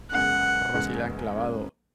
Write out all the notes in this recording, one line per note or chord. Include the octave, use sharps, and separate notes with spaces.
F#1 E2 C#3 G#3 F#5
F#1 E2 C#3 G#3
G#1 F#2 C#3 G#3 C#4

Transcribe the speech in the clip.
rosca. Sí, le han clavado.